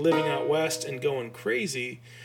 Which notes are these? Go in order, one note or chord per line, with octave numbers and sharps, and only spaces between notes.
D#4 A#4 B4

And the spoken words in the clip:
living out west and going crazy